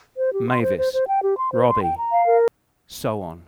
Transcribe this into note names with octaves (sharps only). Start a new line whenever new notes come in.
C5
G4
C6
C5
C5
C5
G5
G4
C6
C5
C6
G5
A#5
F5
A#4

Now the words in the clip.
Mavis, Robbie, so on.